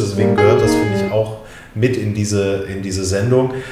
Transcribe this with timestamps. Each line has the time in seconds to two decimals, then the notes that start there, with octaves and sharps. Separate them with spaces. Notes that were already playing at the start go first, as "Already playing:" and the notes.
0.14 G3 A#3
0.38 B2 G#4
0.62 A#3 D#4
0.87 G3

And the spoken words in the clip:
Deswegen gehört das, finde ich, auch mit in diese, in diese Sendung.